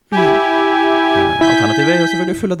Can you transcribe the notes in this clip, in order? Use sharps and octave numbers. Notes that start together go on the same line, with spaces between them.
E4 G4 G#5
E4 G6 B6